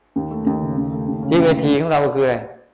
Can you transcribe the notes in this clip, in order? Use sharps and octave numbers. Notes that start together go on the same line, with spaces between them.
D#2
A3
D#2
C#3
D#2
A3
D#2
C#3
D#2
A3